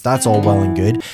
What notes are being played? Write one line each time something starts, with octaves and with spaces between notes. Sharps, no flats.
C4
B3
D3
E3